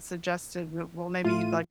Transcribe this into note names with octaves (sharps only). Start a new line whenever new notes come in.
A2 F4 D#7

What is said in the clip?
suggested, well, maybe you'd like